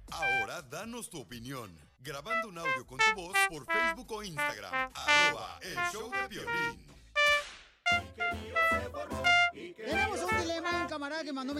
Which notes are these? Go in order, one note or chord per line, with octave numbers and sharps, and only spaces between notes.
G5
E5
C5
A4
G4
E4
D4
C4
D4
F4
G4
A#4
D5
F5
F5
E5
F5
G5
A4
F4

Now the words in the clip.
Ahora danos tu opinión, grabando un audio con tu voz por Facebook o Instagram, arroba el show de violín. Que lío se formó y que Tenemos un dilema, hay un camarada que mandó un